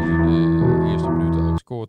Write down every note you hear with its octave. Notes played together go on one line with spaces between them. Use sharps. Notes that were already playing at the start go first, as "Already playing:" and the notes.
Already playing: E2 A6
E2
B2
E2